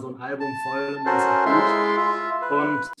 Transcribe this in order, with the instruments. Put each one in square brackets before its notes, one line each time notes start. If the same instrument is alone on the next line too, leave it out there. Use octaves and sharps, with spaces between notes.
[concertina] A5
C#4 F#4 A4 A#4 C5
G#3 E4 F4 E5 C6
F4 E5
B4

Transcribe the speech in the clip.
so ein Album voll und dann ist auch gut. Und